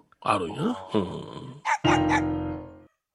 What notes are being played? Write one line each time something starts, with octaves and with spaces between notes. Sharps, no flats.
F1 D#3 D#4 F4 G5 F7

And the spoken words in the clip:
あるんやな。うん。